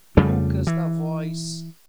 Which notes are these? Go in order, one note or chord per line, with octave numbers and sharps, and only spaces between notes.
F2 C#3 G3 A3
E3